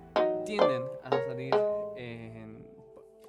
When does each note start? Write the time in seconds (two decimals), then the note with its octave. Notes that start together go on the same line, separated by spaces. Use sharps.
0.16 F#3 D#4
0.59 C5 D5
1.12 A#4 C#5
1.52 G#3